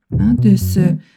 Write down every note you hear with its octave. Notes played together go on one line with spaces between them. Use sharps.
D#2 A2 C3 E3
D2
B2
F#2
D#3 G3 B3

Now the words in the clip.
hein, de se,